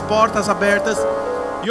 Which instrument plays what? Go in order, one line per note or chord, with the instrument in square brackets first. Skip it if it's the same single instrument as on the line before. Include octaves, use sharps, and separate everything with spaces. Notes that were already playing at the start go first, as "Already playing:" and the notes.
Already playing: [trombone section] C#2 C3 D#3 G#3 C#4 [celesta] C#5
[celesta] D5
C#5
B4